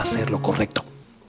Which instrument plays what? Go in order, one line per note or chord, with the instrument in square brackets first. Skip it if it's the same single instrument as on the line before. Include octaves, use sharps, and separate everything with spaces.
[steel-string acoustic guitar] F4
A#3
C#3